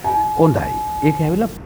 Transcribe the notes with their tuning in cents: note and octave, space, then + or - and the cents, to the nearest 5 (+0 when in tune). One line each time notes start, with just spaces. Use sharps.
G#5 +40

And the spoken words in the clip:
හොඳයි ඒක ඇවිල